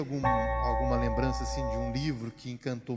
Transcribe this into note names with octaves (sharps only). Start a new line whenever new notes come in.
A#1 C#5 G5 A5 C#6 A#6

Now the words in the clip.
algum, alguma lembrança assim de um livro que encantou